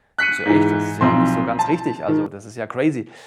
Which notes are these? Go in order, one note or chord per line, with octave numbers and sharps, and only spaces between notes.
F#6 B6 C#7 D#7
G#2 E3
B1 F3 C4 C6
A5
D#3